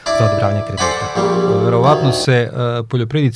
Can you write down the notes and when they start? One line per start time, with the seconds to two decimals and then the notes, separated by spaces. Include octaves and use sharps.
0.06 D4 E4 D5
0.78 A4 C5 D5 F#5 G#5 B5
0.91 F#5
1.16 A#1 A#2 G3
1.84 D2 D#3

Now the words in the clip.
za odobravanje kredita verovatno se uh,